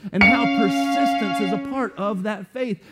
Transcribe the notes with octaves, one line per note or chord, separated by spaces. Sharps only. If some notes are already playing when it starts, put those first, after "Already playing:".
C#4 F5 C#7